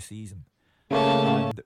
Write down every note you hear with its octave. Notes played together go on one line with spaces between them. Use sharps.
C#3 A3 A#3 C#4 A5